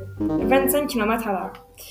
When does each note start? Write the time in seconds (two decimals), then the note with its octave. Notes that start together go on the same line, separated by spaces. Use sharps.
0.20 G#2
0.29 D#3
0.38 F#2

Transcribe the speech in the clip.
25 euh, km à l'heure.